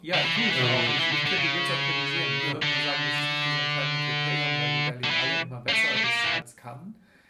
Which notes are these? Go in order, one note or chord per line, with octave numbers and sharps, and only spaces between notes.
D3
E3
D3
E3
D3
E3
D3
E3
D3
D3
C#3
D3
D3
E3
A#3
A3
A3
A#3
E3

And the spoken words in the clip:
Ja, tue ich ähm, auch. Ich, ich will es auch kritisieren. Ich ja. würde nur sagen, das ist nicht das entscheidende Kriterium, weil die Berlinale immer besser ist als Cannes.